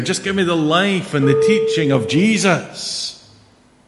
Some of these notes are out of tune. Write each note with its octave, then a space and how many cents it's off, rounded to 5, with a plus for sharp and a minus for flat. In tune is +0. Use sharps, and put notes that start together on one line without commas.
A4 +15